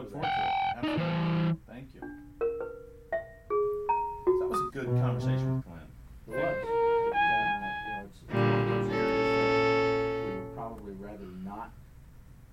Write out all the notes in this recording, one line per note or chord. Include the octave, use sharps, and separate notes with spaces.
F#5 G5
D#4 D5
E3 C5
D4
A#4
B4
E5
G#4
A#5
F#4
D#6
B2
C3
C5
A#4
G#5
G#5
A#2 D3 G3
A#2 C#4 A4